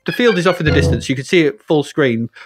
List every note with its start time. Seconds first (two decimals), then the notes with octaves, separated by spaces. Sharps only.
0.08 G#5 G#6
0.27 G5 G6
0.46 F#5 F#6
0.66 F2 C#3 E3 F5 F6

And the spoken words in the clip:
The field is off in the distance. You can see it full screen,